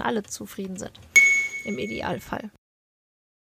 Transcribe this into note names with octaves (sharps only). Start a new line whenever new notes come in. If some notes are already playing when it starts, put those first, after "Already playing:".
C#7